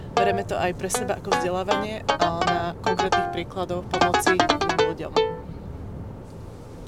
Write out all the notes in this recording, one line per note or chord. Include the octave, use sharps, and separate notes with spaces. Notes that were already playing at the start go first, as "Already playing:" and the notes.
A#3
B3
B3 C#4
C4 D4
C#4 D#4
D#4 F4
F#4
F4 G4
G4 A4
F#4 G#4
F4 G4
F#4
F4 G4
F#4 G#4
E4 F#4
D#4 F4
D4 E4
G4
E4 F#4
A4 B4
A4 B4